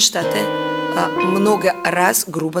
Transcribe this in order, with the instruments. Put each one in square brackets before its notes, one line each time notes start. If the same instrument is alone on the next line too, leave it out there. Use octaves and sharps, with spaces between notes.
[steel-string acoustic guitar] D#3 C4 D4 [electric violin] B4
[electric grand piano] F4 C6 D#7